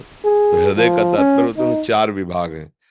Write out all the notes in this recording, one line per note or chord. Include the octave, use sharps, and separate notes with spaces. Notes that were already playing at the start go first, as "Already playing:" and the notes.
G#4
F3
C#4
D#4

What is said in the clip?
तो हृदय का तात्पर्य होता है चार विभाग हैं,